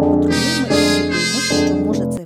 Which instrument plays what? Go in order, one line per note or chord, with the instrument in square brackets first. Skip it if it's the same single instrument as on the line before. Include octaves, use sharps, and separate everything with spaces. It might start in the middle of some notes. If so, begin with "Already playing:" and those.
Already playing: [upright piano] F2 D3 G#3 D4
[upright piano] F1 [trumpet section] D#4 G4
[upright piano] F2 D3 G#3 D4 [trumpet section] F4 G#4
[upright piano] F1 [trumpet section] G#4 C5
[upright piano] F2 D3 G#3 D4
F1